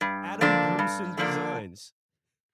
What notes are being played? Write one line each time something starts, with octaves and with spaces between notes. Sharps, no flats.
G2
D3 F3 A#3 D4
G2
D3 F3 A#3 D4